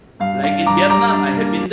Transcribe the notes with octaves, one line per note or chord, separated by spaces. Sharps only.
G2 F5
D4 F5
G2 A#5 D6
G3 A#5 D6
D4
A#3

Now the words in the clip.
Like in Vietnam, I have been